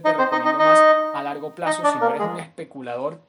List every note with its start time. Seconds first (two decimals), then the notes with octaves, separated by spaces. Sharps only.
0.05 D#4 D#5
0.18 C4 C5
0.32 D#4 D#5
0.45 D#4 D#5
0.59 D#4 D#5
1.66 D#4 D#5
1.84 D4 D5
2.01 A#3 A#4
2.19 G#3 G#4